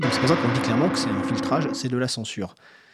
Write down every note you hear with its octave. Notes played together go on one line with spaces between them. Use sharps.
C4 C#4 E4 B4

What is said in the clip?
Donc c'est pour ça qu'on dit clairement que c'est un filtrage, c'est de la censure.